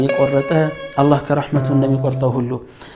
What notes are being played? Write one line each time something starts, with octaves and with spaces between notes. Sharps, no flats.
C#5
C3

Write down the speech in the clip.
የቆረጠ አላህ ከረሕመቱ እንደሚቆርጠው ሁሉ።